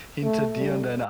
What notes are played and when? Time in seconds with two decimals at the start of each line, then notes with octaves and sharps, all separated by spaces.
0.22 A3
0.57 G3